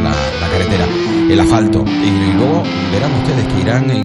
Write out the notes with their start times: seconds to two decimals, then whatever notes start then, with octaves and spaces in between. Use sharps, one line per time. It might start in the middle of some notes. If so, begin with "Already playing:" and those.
Already playing: A2
0.13 C5
0.32 A2 B4
0.52 A4
0.71 F3 A4
0.90 F4
1.09 F3 E4
1.48 G#2
1.86 F3 D4
2.25 G#2
2.64 E2 C4
3.03 C3
3.41 E2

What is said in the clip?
la, la carretera. El asfalto alto. Y luego verán ustedes que irán y